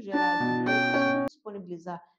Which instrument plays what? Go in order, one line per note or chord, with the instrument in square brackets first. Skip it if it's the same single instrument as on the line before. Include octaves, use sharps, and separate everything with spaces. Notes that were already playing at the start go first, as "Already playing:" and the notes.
[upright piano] D4 [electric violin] A5
[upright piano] B2
[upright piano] C#4 [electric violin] G5
[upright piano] C#4